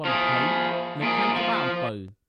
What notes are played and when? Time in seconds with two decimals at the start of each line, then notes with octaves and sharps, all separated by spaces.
0.05 F3 G#4
1.02 A#2 G#4
1.36 F3